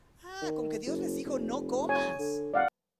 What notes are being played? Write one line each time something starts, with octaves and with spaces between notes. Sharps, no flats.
D#3
F#1
F1
C#5 G#5
D3
F1 D5 F5 F#5